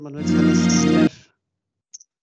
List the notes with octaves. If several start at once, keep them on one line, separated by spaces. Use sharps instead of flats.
F#2 F3 A#3 D#4 F5
D#5